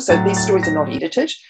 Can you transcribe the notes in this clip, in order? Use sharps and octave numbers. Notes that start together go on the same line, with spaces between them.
A2 F#3 A6
A6
A#6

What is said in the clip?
So these stories are not edited.